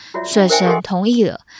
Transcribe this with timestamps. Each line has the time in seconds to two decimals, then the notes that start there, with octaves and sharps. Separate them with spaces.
0.14 F4 F#4 C#5 D5 E5
0.36 D4
0.50 A#4 C5 C#5 E5 G5 G#5
0.66 G4 A4 A#4 D#5 F#5 C6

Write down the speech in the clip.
水神同意了，